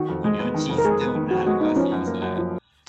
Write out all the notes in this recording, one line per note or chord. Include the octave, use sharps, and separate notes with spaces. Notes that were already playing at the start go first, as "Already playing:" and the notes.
Already playing: D#3 F#4
F2
G#3
B3
D#3
F2
A#4
G#3 G#4
B3
D#3
F2 F#4
G#3 F#4
B3 D#4
F3 C#4
F#2
A#3
F#2
F3